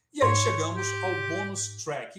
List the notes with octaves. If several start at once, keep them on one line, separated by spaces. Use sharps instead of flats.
G#2 C#5 C6
G4